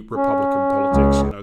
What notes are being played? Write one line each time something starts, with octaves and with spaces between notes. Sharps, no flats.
C#4
C#2